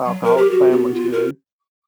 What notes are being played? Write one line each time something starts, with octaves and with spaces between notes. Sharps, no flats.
F#3
A#4
G4
F#4
B3
F4
A#4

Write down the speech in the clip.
alcoholic families do.